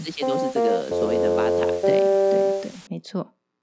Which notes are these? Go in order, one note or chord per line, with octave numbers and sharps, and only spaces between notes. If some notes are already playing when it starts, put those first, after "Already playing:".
C4
A#3
F2
G3